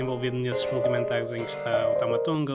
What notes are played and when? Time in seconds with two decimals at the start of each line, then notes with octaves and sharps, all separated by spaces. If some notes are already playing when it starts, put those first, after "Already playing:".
Already playing: A#2 G#3 C4 D#4
0.52 G#3 D4 G4 C5
0.62 D5
0.73 D5
0.84 D#5
1.38 D3 G3 A#3
1.73 D#5
1.81 D5
1.96 C5
2.10 A#4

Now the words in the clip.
envolvido nesses multimentags em que está o Tamatonga,